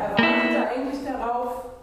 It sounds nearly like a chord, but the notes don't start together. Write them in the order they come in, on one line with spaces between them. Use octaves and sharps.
A#3 E4 B3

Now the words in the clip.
Er wartete eigentlich darauf,